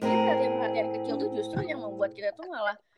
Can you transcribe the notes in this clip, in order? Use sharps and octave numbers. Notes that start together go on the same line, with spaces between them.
A2 C4 G#4 A#4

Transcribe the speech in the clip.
Jadi perhatian perhatian kecil tuh justru yang membuat kita tuh malah